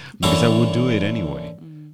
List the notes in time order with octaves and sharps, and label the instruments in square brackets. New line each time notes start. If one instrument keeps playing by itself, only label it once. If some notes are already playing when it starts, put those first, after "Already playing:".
[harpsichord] D3 E3 A#3 C#4 A4 C#5